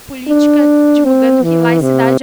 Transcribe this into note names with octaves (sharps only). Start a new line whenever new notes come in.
D4
C4
E3
C3